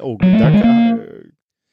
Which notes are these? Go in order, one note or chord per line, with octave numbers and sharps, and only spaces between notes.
F#3
A3
D#3
G#3
A#3